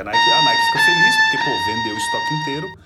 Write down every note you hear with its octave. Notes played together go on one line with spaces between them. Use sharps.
A#5
A5
A#5
A#5